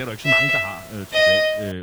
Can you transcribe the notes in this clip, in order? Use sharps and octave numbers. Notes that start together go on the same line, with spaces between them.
E5
D#5